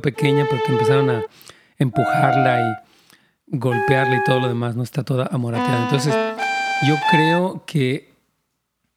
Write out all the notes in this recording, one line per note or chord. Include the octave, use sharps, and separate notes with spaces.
A4
D#4 F5 F#5
G4 G#5
B3
A3
G5
A5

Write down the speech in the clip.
pequeña, pero que empezaron a empujarla y golpearla y todo lo demás, no está toda amorateada. Entonces, yo creo que